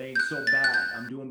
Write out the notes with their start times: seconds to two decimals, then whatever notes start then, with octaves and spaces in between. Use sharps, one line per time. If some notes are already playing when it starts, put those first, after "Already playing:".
0.15 G6
0.20 F#6
0.47 A6
0.64 F#6
0.74 G6